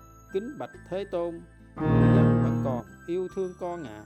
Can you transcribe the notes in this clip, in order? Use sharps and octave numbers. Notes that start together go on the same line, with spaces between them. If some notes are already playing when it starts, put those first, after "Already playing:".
A#1 D#3